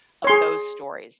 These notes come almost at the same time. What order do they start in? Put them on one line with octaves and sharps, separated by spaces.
C#5 C6 G#4